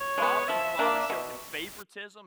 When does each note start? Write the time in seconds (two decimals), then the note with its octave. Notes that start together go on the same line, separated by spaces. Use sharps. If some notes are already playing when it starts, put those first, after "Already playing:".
Already playing: C#5
0.18 G#3 B3
0.48 F3 E5
0.79 A#3 D4
1.10 B2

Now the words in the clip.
the father. The father showed him favoritism.